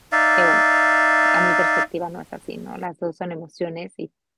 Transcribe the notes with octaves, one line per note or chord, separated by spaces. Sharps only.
D#4 D5 E5 F5